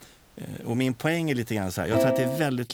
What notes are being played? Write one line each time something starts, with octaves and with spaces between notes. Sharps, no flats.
A#3 C4 E4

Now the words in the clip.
Eh, och min poäng är lite grann så här, jag tror att det är väldigt